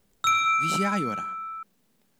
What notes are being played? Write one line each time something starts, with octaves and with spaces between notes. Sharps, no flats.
E6 D7